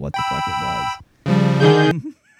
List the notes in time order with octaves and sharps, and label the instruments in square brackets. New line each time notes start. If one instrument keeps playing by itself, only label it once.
[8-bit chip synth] G5 B5 E6
C#3 F3 G3
[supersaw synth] D#3 G#4 G6